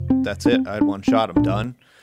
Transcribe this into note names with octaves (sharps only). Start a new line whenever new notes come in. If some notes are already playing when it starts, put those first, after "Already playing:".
Already playing: F2 C3
C4
D4
C4
D4
C4
C2 A#2 D4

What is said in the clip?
that's it. I had one shot. I'm done.